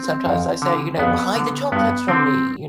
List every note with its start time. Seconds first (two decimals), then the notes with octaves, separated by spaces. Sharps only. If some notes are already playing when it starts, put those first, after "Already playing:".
Already playing: C4
0.26 F2
0.62 D3
0.98 F2 B3
1.35 D3
1.72 G2 B3
2.08 D3 C4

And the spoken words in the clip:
sometimes I say, you know, hide the chocolates from me. You